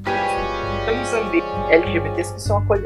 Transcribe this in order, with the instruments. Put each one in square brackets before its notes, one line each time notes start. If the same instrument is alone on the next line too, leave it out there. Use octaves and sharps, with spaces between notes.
[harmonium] F3 G#3 D5 [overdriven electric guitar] C#4 [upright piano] G4 [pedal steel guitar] B4 G#5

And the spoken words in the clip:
temos ambientes LGBTs que são,